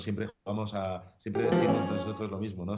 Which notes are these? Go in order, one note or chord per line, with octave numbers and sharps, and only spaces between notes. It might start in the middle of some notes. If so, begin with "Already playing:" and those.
G4
E3
F3
E3
C#4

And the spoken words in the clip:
Siempre vamos a, siempre decimos nosotros lo mismo, ¿no?